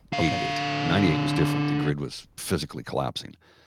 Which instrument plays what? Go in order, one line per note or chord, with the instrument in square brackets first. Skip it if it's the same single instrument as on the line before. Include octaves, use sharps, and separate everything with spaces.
[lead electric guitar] D3 F5